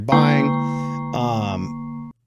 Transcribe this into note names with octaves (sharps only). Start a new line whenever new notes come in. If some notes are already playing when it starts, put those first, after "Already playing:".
D3 A#3 A#5 C#6 C7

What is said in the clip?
buying. Um